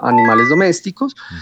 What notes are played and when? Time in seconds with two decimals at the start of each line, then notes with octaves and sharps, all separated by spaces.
0.11 A5
0.18 B6
0.25 G#6
0.32 D6
0.38 B6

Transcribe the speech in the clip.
animales domésticos.